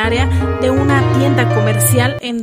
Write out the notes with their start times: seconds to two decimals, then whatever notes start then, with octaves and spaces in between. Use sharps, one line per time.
0.04 F2 A#4
0.12 F#2
0.19 F2
0.40 F#2 G#4
0.77 A#2 F#4
0.89 F4
1.01 D#4
1.14 F4
1.50 D5
1.87 G#2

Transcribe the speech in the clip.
área de una tienda comercial en